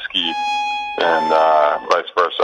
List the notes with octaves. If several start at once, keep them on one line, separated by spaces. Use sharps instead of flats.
G#5
A5